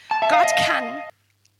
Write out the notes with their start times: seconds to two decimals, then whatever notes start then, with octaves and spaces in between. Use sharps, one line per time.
0.11 A5
0.22 E5
0.33 F5
0.44 D#5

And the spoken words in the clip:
Gott kann